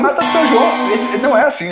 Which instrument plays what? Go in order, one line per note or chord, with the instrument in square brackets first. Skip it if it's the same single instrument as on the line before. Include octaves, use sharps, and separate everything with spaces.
[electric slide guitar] B3 [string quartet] D#4 D#5 G5 [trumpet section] E4 C6 [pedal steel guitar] A5 C#6